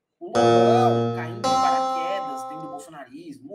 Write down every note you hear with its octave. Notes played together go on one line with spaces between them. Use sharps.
A#2
C4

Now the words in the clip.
O Lobão caindo de paraquedas dentro do bolsonarismo,